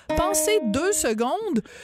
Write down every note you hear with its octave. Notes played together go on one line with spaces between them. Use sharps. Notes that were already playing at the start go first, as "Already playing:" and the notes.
D#4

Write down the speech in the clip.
penser deux secondes